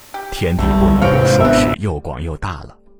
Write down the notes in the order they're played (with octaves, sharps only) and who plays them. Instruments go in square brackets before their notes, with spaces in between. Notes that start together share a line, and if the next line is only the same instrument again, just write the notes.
[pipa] G4
[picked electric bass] B1 G3 [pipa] A3
[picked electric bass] G#2 C3 [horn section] E3 C4 [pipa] C#5 F5
[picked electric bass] G#1 B2 [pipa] D4 E5